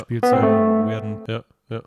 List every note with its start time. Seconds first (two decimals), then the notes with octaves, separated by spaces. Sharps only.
0.23 B3
0.33 C4
0.43 A3